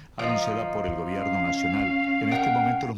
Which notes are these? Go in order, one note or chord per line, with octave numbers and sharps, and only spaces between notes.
F3 D#4
C#4 F5
A#4 F#5 G5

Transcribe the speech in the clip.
anunciada por el gobierno nacional. En este momento los